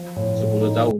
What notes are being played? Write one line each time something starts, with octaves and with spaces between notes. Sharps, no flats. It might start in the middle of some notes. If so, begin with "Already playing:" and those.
Already playing: F3
A2
A3
D#4